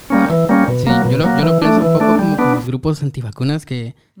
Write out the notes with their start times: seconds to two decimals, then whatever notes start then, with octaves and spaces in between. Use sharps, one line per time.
0.10 G3 A#3 C#4
0.30 E3
0.49 G3 A#3 C#4
0.68 B2
0.87 F#3 A#3
1.05 B2
1.24 F#3 A#3
1.43 E3
1.62 A3 D4
1.82 E3
2.00 A3 D4
2.19 G3
2.38 B3 D4